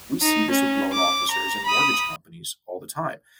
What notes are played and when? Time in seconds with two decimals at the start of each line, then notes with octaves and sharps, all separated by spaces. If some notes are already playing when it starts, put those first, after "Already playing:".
0.22 D#4
0.51 C#4
0.93 D6
1.31 A#5
1.65 B5 D#6